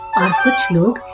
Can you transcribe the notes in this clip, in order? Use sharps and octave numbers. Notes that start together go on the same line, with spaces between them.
A5
C5
D#6
A5
G5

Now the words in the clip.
और कुछ लोग